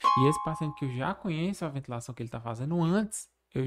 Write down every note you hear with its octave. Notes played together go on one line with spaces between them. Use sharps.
G#5 C6 C#6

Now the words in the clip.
E esse paciente que eu já conheço a ventilação que ele está fazendo antes, eu